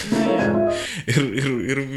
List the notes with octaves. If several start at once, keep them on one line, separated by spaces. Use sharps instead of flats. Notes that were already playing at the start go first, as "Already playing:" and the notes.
C#3 A3 A#3 E4
D#4 E4 A4 A#4 C#5 F5
F1 G#2 F4 D5 G#6 D#7
F4 E5
D#5